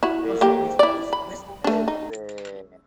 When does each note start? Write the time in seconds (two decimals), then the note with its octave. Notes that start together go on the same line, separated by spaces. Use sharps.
0.03 E4 F#4
0.41 A#3 G4
0.79 E4 D5
1.13 B5
1.64 A3 D4
1.88 D#4